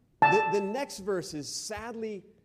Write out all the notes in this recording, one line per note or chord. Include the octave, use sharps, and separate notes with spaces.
A5